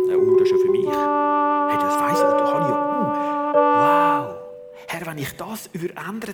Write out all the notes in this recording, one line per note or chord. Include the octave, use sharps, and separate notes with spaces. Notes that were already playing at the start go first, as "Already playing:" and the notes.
Already playing: F#4
F#4
G4
F#4
G4
F#4
G4
D4
B4
C#5
D4 B4 D5